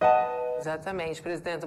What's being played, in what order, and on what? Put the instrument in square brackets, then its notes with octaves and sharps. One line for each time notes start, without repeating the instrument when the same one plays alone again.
[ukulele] B4 F#5 A5 [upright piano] D#5